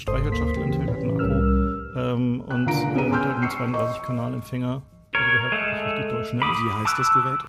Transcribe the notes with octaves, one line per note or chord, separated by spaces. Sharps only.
G1 G#2 A4 C5 C6 D#6
D2 A#3 C6 B6
C#3 E3 G4
A2 E3 C#4 B4
C2 G3 C#4 A#4 E6 F6
F#6
C#2 A#2 D3 A#5 D7
B3 C#4 G#4 A#5 D#7
G#5 C6 E6 F6 G6
C#6 E6 C7 C#7
D#5 C#6
A#4 C#5
G#3 A3 A4
B5 D6 D#6
A5 C#6 D6 E6 F#6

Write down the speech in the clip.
Streichholzschachtel, enthält halt einen Akku ähm, und äh, hat halt einen 32-Kanal-Empfänger, also der halt wirklich richtig doll schnell ist. Wie heißt das Gerät?